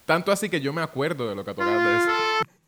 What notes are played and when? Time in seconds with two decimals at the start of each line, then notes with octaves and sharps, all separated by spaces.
1.60 F4
2.08 A4